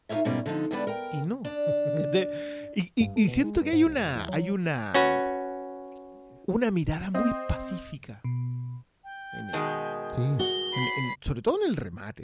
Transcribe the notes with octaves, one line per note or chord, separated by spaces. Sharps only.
D#4 F4 G4 A#4 C#5 E5
G#2 B2 G3 C#4 A#4 D5
D3 F3 D#4
D2 G3 G#3 B3 D4 B4
A#4 G5
D4
G2
A3
B2
G#3
G2
G#2
C2
F1
E2
F#3
C#4 F#4 B4
C4 D#5
B2
G5
B2 D#3 G#3
F#4 G7
B5 C7